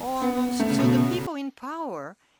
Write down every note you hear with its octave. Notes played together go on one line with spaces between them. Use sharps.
B3
A3
C#3
B2
C#3